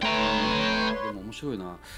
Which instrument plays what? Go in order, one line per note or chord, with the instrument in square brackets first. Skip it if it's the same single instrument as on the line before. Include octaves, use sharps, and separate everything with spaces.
[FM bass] A3 [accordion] B4 C#5 C6 [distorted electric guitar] G5 A#5